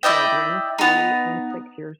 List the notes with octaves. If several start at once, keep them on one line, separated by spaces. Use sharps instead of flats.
E4 D5 D#5 G5
B3 D#4